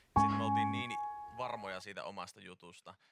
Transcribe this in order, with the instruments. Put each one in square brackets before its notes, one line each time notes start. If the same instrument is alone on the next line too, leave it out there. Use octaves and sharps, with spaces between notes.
[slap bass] G#2 G#3 C#4 [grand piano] G#5 C#6